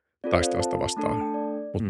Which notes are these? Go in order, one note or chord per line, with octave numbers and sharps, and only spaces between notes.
C4 F4 A4 D5
C5
F5
A5
A3 D4 A4 A5
A5
G5
D5